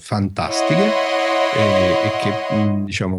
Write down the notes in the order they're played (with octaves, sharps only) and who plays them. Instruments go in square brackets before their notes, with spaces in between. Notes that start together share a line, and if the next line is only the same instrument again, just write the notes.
[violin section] E4 C#5 D#5 F#5 C6